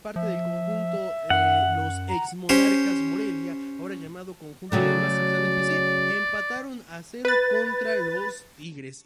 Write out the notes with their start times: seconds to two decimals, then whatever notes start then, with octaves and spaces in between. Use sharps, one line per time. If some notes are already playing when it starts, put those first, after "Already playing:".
0.16 F3 E5
1.30 F#2 F#5
2.09 A#5
2.49 C#4 G4 C5
4.72 C#3 F#3 A3 D5
7.25 B4 A6